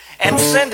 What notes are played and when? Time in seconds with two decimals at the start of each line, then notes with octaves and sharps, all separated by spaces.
0.25 D#3
0.31 C#4
0.38 D3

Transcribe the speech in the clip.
and send